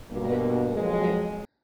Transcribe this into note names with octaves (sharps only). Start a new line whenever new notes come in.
G2 B2 A#3
F2 F3 F#3 G#3